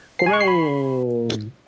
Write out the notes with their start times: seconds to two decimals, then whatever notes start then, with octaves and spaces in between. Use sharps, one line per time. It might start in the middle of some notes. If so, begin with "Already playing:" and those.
0.19 C7
0.26 G#5
0.34 C#6
0.41 C7
0.48 B5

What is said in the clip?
Como é um,